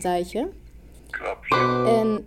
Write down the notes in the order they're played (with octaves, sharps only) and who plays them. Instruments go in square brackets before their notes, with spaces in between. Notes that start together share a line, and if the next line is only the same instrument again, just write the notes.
[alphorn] B2 [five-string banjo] B4 C5 [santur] D6